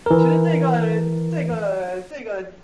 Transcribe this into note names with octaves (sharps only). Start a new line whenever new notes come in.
E3 A#4